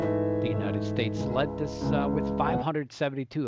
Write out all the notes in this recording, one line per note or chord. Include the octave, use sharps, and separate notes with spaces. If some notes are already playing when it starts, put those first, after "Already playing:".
Already playing: G#2 E3 A3 E5
G#2 E3 A3
C#2 C#3 E3 G#3
C#2 C#3 E3 G#3
B2 F#5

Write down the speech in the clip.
The United States led this uh, with 572,